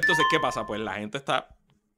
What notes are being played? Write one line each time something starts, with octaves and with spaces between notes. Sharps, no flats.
A6
A#5
C6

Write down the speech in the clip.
Entonces, ¿qué pasa? Pues la gente está